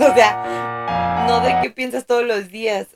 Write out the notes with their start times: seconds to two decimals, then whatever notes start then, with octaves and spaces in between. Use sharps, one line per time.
0.01 A#2 F#5 A#5
0.44 A#2
0.88 F2 F5 G#5
1.16 F#5 A#5
1.31 B3
1.46 D#5 F#5